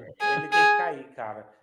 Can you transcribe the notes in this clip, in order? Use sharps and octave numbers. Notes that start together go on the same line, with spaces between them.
G#4
G#4